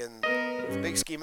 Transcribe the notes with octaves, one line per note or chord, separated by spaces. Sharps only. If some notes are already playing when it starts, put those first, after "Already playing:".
B3 A#4 B4 D#5
G2 C#4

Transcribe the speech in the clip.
in the big scheme